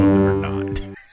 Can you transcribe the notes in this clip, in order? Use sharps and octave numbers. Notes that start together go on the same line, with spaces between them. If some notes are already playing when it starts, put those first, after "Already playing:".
Already playing: G2